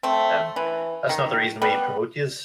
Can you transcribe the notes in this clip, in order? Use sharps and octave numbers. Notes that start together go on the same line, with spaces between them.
A3 C4
E3
D#3
G3 B3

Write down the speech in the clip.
um, that's not the reason we promote you.